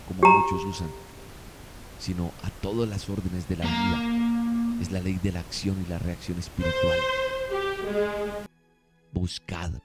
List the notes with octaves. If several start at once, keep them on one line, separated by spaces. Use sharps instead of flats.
G4 A#5
A#3 A#5
C5
G4
G#3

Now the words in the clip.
como muchos usan, sino a todas las órdenes de la vida. Es la ley de la acción y la reacción espiritual. Buscad